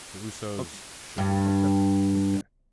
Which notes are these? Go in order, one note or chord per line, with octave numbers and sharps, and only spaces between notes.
G2